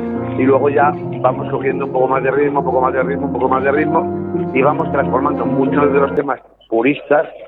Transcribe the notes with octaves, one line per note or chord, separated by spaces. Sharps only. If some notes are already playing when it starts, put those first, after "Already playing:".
Already playing: F2 F3 A#3
A#2 C4
C2
C2
F3
C3
C#2 C#4
C#4
C#2
G4
F3 G#4
G#4
C#3
A#4
D#2 G#4
G#4
D#2
G4
F2 F4
D#4
D#3
C#4
F2 C4
C#4
D#3
D#4
G2 G4
G4
D#3
F4
G2
D#3
F3
C#3
D#4
F2 F4
D#4
F2
C#4
F3 C4
C4
C#3
C#4
F2 A#4
C5
F2
A#4